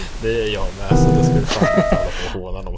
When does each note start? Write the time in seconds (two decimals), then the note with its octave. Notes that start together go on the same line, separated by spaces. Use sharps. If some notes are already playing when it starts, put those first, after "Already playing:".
0.91 C3 D#3 E3 B3
1.63 D#5 E5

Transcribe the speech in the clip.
det är jag med så det ska du fan inte hålla på och håna någon